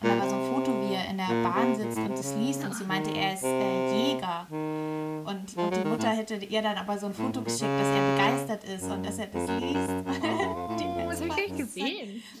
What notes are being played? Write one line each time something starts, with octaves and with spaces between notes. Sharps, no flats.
A#2
C3
A#2
C3
A#2
A2
C3
C#3
D#3
C3
D#3
F3
F#3
D#3
A2
A2
A2
A#2
C#3
F#2
F2
F#2
F2
F#2
F#2
F#2
A2
F#2
F2
A2
F#2
F2
F#2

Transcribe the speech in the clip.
Und da war so ein Foto, wie er in der Bahn sitzt und das liest. Ja. Und sie meinte, er ist äh, Jäger. Und, und die Mutter hätte ihr dann aber so ein Foto geschickt, dass er begeistert ist und dass er das liest. Oh, das habe ich nicht gesehen.